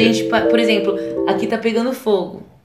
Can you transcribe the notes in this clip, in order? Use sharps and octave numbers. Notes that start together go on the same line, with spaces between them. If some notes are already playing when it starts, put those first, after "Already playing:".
Already playing: E4 A4 C5
E4 A#4 D5
E4 G4 C5